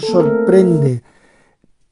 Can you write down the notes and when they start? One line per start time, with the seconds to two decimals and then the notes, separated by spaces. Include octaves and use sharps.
0.03 A4
0.08 A#3
0.14 C4
0.20 A#4
0.26 A3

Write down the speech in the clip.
sorprende,